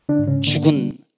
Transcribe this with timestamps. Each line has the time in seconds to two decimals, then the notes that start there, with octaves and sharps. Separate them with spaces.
0.09 D3 D4
0.19 G#2
0.28 C#3 C#4
0.47 D3 A#3 D4
0.75 G3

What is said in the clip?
죽은